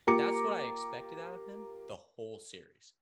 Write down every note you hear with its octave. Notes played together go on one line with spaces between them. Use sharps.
A#3 F4 G4 A#5 D6 C#7